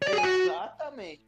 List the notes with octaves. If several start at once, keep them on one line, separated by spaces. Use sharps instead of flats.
C#5
D5
G#4
G#5
F#4